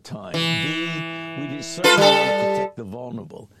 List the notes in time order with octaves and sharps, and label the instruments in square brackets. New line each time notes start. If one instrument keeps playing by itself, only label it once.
[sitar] E3
F4 A4 B4
G3 A4